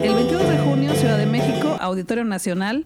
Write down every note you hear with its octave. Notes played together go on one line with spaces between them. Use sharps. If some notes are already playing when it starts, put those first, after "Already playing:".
Already playing: E2 C3 E3
G4
F#4
F4
G2 D3 F3 A3 E4
G2 D3 F3 A3 E4
C3 D#3 F#3 A3
F#4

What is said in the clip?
El 22 de junio, Ciudad de México, Auditorio Nacional.